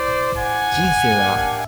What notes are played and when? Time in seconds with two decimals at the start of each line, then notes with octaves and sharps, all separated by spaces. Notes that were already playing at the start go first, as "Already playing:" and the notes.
Already playing: C5 D5
0.38 F#5 G#5
1.10 A#3 D4 G4